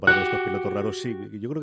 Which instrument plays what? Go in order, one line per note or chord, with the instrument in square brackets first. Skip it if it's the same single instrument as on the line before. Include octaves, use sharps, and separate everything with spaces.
[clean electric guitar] F#4 G4 [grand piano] F#6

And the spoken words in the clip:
para ver estos pilotos raros. Sí, yo creo